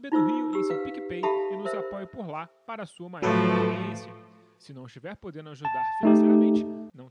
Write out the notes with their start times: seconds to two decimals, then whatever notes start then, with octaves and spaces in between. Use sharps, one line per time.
0.12 D#4 F4 C5 E6
0.53 G4 E6
0.70 B4 F5
1.23 G4 A4 E5 F5 A5 B5
1.65 A#4 C5 E5
3.22 A2 F3 F#3 A3 A4 B4
5.65 A5
6.03 A3 D#4 G4